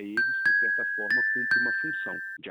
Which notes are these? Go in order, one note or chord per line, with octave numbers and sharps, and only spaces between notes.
G6
G#6
A6
G6